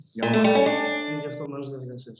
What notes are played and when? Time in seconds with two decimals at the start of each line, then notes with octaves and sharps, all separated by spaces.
0.23 A#2
0.33 A3
0.44 G3
0.55 C#4
0.66 D4